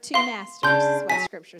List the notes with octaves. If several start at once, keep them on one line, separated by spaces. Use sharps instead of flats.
F5 C6
C#3 D4 C6 G6
F#3 G#5 B6